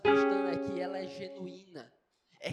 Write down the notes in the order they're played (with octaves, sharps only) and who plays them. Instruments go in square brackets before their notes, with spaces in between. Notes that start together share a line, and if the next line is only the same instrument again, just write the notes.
[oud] C#4 G4 G#4